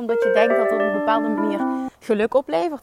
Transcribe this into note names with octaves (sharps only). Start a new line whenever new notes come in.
A#4
C5
D5
G4 E5
D5
D4
D5
D4
D4
E4
C4